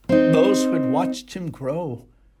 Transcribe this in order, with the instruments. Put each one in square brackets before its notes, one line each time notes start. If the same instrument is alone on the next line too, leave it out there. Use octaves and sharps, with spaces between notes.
[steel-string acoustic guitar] C4 D#4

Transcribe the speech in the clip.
those who had watched him grow,